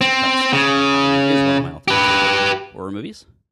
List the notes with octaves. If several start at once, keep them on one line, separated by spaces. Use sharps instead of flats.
C4
C#3
G4 B4